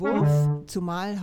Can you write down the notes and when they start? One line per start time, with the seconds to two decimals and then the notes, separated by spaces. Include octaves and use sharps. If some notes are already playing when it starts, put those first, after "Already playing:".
0.04 C#4
0.12 G#3
0.20 D3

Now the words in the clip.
Wurf, zumal